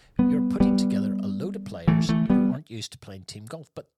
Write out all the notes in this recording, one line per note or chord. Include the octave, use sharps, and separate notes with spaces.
G3 B3
G3 B3
E3 A3
E3 A3
G3 B3